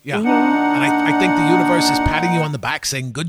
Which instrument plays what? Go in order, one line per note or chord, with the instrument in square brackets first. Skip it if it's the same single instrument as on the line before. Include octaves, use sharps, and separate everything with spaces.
[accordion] A#2 D#4 F#5 [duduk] D4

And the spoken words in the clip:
yeah. hmm And I I think the universe is patting you on the back, saying, "Good